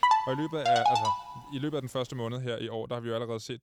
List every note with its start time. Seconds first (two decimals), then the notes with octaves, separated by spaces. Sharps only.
0.03 B5
0.11 A5
0.65 F5
0.76 F#5
0.86 G#5
0.95 A5
1.05 B5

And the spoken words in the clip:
Og i løbet af, altså, i løbet af den første måned her i år, der har vi jo allerede set